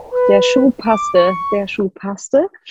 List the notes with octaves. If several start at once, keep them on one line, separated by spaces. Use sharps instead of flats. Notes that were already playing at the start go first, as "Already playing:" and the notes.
B4
D6
C#6